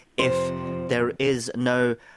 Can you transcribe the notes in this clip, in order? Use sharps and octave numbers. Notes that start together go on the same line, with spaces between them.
F2 C3 F3 C5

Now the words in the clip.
if there is no